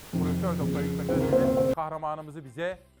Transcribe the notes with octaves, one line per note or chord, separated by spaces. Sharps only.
F2 C3 D#3
F2 C#3
C#2 C3 D#3 C4
A#3
C4
C4
C#3 C4